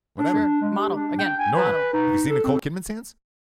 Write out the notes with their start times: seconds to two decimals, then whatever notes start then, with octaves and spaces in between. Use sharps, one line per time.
0.19 D4
0.61 G#3
0.78 G4
0.96 D4
1.19 G5
1.39 G#5
1.56 B4
1.94 D#4
2.29 A4
2.44 C4